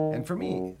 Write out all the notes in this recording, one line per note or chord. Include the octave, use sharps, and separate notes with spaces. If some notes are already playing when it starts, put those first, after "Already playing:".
Already playing: D#3
F#2